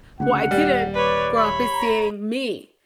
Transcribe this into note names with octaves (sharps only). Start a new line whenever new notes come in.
D2 C#3 F#5
D#1 G3
B4 C#5 D5
C#5 B5
A#5